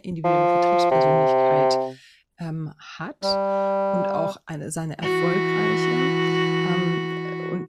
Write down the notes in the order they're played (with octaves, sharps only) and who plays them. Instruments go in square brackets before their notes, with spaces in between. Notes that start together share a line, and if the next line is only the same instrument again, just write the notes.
[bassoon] F3
C3
[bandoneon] G3
[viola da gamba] E3 F#4